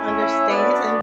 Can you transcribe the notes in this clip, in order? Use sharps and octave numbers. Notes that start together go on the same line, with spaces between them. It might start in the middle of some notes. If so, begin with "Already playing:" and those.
Already playing: A3 C#4 E4
C#5 E5
B3 D4 F#4 B4 D5